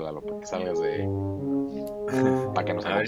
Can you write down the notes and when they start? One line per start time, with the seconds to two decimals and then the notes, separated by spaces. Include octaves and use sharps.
0.22 G#3
0.66 G#4
0.95 G2
1.37 C#3
1.71 G#3
2.10 C3
2.43 G#2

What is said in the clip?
Lalo, para que salgas de. para que nos,